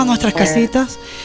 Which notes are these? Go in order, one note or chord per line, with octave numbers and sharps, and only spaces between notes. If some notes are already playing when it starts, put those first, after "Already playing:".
Already playing: D3
E3
D#3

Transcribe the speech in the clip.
a nuestras casitas,